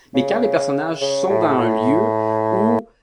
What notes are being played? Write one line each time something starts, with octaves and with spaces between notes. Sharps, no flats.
C#3
C#3
A2
A2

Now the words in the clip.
Mais quand les personnages sont dans un lieu où,